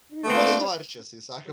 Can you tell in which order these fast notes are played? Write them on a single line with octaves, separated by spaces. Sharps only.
A3 B3 C4 F4 D4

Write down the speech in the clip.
Boa sorte, assim, saca?